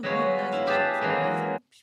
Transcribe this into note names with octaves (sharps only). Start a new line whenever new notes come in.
F#3 G#3 B3 B4 C#5 F5
E4 F5
G4 G#4 B4 A5
E3 F#3 G#3 A#3